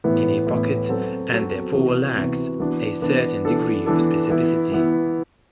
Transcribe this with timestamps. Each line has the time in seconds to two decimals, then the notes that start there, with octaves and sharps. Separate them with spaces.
0.04 A2 E3 B3 E4
0.47 A2 E3 B3 E4
0.89 F#3 C4 F#4 A4
1.32 F#3 C4 F#4 A4
1.74 C3 E3 B3 F#4
2.16 C3 E3 B3 F#4
2.60 E3 B3 D4
3.02 E3 B3 D4
3.45 E3 B3 D4 A4
3.86 E3 B3 D4 A4
4.30 E3 B3 E4
4.72 E3 B3 E4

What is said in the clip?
in a pocket and therefore lacks a certain degree of specificity.